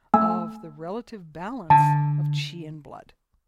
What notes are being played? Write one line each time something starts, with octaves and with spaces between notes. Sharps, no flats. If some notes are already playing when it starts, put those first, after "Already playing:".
A3 G#5 E6
D3 A5